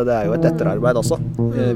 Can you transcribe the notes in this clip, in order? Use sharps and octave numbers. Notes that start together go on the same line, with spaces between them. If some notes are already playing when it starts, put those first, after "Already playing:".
E3
E3
D#3
C3
A#2
A#2